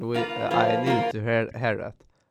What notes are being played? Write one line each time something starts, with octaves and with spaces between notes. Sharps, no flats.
A#3 F4 B4
F3 A#3 F4 B4
A#3 F4 A#4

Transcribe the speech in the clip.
We, uh, I needed to hear, hear that.